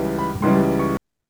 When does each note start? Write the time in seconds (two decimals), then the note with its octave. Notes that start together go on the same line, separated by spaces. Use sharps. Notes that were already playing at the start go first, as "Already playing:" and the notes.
Already playing: C#2 C#3 E3 G3
0.18 B5
0.42 C#2 C#3 E3 G3 C6
0.79 C#6